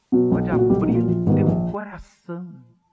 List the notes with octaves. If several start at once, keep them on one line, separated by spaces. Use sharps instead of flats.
B2 F#3
B1
A#2 F#3
F#4
B1 G3 G4
D#4
A#2 F#3 F#4
F3 F4
A#1
G#2 D#3 G3 B3
A#1